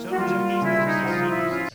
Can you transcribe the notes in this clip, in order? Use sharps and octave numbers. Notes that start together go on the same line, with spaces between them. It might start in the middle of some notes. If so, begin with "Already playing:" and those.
Already playing: E3 A#3
F#4
G3 F4
C#3 E4
D#4
F#4
F3 F4
E4
C#4 F4